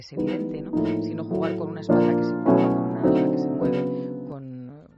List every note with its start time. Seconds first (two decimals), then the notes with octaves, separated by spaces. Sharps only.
0.15 E3 G3 B3 D#4
0.73 A2 F3 A#3 D#4
1.31 A2 F#3 A3
1.89 A#2 F3 A#3 D4 F4
2.45 B2 F#3 A3 C#4 E4
3.03 D3 F#3 A3 C4 D#4
3.61 C#3 F#3 B3